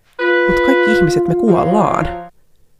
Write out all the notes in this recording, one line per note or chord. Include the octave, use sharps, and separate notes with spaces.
F4 B4
F3 F#3